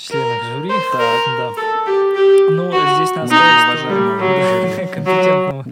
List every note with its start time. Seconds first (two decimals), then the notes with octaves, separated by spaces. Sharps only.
0.11 A#4
0.69 C5
0.99 A#4
1.57 A4
1.86 G4
2.15 G4
2.73 F#4
3.31 D#4
3.89 G3
4.19 F#3
5.06 F#3